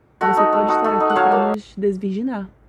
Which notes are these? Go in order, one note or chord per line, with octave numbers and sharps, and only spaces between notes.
A3 F#4
D#4
A3
D#4 F#4
A3
D#4
F#5
F#3 C#5 F5
A#3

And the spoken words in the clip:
Você pode estar aqui para nos desvirginar,